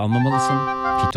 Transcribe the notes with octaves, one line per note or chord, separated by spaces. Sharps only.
G5
A5
C4 G4 A#5
C6
G5
F5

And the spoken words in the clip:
almamalısın. Fit